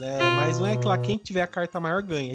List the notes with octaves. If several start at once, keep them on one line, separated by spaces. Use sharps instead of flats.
B2 F4